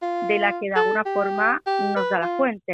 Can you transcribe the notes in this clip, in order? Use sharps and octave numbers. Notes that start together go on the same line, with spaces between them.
F4
A4
G4
G4
B4
F4